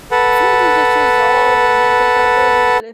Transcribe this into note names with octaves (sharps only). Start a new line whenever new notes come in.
A4 B4 F#5